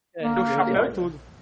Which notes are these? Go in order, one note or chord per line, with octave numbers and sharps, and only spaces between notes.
A#3